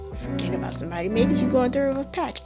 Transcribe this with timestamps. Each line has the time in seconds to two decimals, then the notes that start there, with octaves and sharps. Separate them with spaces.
0.23 B2 F#3 C#4
1.11 G#2 F#3 B3 D4